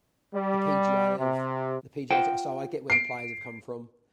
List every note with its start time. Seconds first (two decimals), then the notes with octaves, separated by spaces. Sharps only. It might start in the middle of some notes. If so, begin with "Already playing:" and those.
0.34 G3
1.17 C3
2.10 F4 C5 F#5 G5
2.90 C7 D7